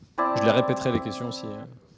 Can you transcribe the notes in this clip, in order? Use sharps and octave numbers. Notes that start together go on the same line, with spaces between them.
C4 E4 D5 A5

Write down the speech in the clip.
Je les répéterai les questions aussi.